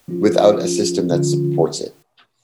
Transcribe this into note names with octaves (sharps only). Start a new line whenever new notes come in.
F3 C#4 F4
F3 C#4 F4
D3 F3 C#4 F4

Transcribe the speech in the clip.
without a system that supports it.